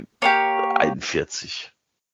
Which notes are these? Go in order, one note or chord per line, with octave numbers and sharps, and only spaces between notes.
A#3 D4 G4 C#5